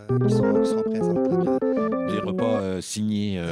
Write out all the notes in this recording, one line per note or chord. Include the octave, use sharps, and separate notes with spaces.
B2 G4
G4
G#3
A4
C4 A#4
A3 A4
A3
A3
F3 G#4
C4 G4
F3 F#4
C4 G4
C4 A4
A3 D5
C4 D5
F#3
F#3
B3 C#5